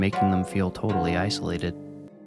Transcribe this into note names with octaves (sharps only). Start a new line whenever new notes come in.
F#3 G#3 F4 B4 D5
G2 D3 F4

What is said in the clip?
making them feel totally isolated.